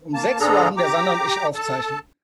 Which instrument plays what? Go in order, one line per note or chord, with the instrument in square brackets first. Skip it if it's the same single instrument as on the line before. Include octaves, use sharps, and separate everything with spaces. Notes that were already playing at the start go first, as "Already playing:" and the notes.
[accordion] A#3 A5
G#2 D3 D4 G#4 A4 A#5
G4 A#5 D6
A4 A5